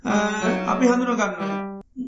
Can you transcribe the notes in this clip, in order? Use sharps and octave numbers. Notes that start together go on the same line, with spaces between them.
G3
F#3
G3